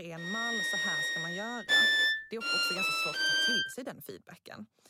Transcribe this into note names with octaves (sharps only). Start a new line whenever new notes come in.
A#6
A6
F6
E6
G6